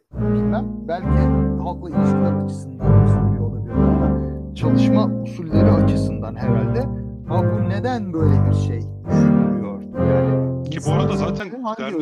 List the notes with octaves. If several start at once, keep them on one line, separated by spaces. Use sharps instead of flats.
A#1 A#2 G#3
D2 D3 G3 C4
G2 D3 G3 C4
G#1 G2 D3 G3
D2 D3 G3 C4
A#1 A#2 G#3 C4
G#1 G2 D#3 G#3 C4
C2 A#2 G3
A#1 G#2 F3
G1 G2 D3
F2 D#3 G3 A#3
F2 C3 F3 G#3 C4
G#1 G2 D3 G3